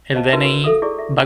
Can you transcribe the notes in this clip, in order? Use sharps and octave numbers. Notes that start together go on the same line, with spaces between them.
C5 D#5 F5 A5
D#4 E4 F#4 A#4 B4 E5
F#4 A#4
A4 E5 F5 D#6
E4 G#4 D5 C#6
E5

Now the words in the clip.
el DNI, va